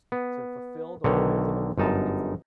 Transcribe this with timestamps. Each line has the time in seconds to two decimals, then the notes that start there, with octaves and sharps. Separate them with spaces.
0.12 B3
1.04 B1 D3 D#3 C#5
1.78 G1 F#2 D#4 A5